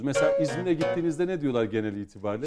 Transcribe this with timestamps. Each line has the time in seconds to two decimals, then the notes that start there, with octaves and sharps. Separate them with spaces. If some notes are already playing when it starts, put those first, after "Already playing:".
0.15 D#3 A#3 C#5
0.48 B2 A#3
0.81 A#2 F#3 B3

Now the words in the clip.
Mesela İzmir'e gittiğinizde ne diyorlar genel itibariyle?